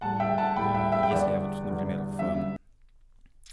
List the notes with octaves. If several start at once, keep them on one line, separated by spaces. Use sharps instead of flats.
A2 G3 F#5 A5
E5 G5
F#5 A5
A2 G3 G5 B5
E5 G5
E5 G5
G5
E2 D3 G3 D5 F#5
E2 D3 G3
F#2 D3 G3 E5